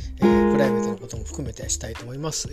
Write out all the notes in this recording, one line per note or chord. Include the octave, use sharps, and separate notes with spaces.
G#3 F4 A#4